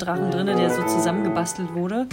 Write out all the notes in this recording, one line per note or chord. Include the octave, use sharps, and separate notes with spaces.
C#3 F#4
B2 G#4
B4
A2 A4
A2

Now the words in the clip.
Drachen drin, der so zusammengebastelt wurde.